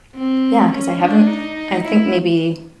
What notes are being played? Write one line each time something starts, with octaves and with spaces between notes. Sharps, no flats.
C4
C#4
D4
D#4
E4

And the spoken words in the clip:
yeah, because I haven't. I think maybe